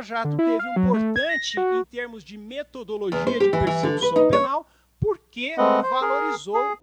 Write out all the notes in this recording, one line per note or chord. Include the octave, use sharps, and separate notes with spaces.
D3
E4
F5
F#3
A3
G#6
A#6
F#4
E2
C5
G4
E3
E3
D3
B4
D#4
C#5
G#3 A3 C4 B4 D#5 F#5
C5
G#4 A#4
G#4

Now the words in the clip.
Jato teve um importante em termos de metodologia de persecução penal, porque valorizou